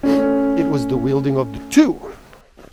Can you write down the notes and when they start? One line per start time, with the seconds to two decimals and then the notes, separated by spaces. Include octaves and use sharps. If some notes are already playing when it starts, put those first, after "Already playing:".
0.03 A3 C#4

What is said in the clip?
It was the wielding of the two